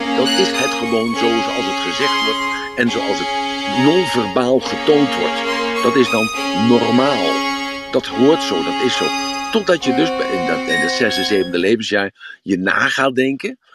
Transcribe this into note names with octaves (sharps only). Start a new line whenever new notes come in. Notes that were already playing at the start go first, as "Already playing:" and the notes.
Already playing: A#3 C#4 G#4
F#6
D#6
C#6
C#4 G#4
C6
C#4 G#4
A#5
A#3 C#4 G#4
C6
C#6
D#6
C#4 G#4
C#6
C#4 G#4
D#6
C4 F#4
A#6
G#6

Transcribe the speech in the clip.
Dan is het gewoon zo zoals het gezegd wordt en zoals het non-verbaal getoond wordt. Dat is dan normaal. Dat hoort zo, dat is zo. Totdat je dus in dat, in dat zesde, zevende levensjaar je na gaat denken.